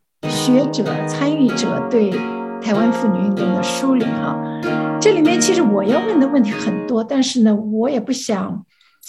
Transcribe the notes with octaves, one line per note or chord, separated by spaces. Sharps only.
D#3 G#3 B3 D#4
D#3 G#3 B3 D#4
F#3 A#3 C#4 G#4
F#3 A#3 C#4 G#4
F3 A#3 C#4
F3 A#3 C#4
D#3 A#3 C#4 F4
D#3 A#3 C#4 F4
F#3 A#3 D#4 A#4
F#3 A#3 D#4 A#4
G#3 D#4 G#4 C#5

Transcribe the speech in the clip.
学者参与者对台湾妇女运动的梳理哈，这里面其实我要问的问题很多，但是呢，我也不想，